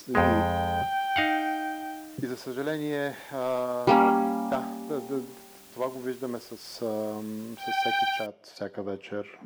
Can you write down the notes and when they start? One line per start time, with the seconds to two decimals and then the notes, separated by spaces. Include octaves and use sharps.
0.15 F2 G#3 G5
1.16 D#4 F5 F#5
3.87 G3 A#3 C#4
7.55 G5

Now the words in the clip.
И, и за съжаление, а, да, да, да, това го виждаме с, с всеки чат, всяка вечер.